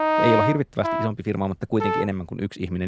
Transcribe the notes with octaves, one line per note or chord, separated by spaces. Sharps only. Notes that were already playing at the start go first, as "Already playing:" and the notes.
Already playing: D#4
E4
A4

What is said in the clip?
ei olla hirvittävästi isompi firma, mutta kuitenkin enemmän kuin yksi ihminen.